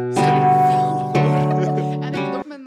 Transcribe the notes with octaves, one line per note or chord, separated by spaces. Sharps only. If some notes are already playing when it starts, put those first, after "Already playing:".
Already playing: B2
D3 G3 B3 F#4
D3 F#3 A3
G3 C#4 F#4